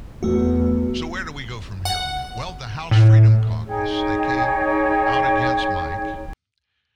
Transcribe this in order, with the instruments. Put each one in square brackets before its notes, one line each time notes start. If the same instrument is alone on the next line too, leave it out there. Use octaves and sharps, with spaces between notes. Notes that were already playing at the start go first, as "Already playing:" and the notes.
[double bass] E2 [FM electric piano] A3 F#4
[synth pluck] F#5
A2
[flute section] D#4 G#4 C#5 G5